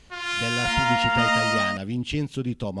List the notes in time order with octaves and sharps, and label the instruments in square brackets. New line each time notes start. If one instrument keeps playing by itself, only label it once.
[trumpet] F4
[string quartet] A#3 A#5 [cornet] F5
[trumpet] D#5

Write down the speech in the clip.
della pubblicità italiana, Vincenzo Di Toma.